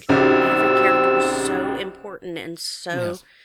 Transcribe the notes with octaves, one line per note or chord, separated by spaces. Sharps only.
A#1 C#3 C4 D#4 F#4 G4 E6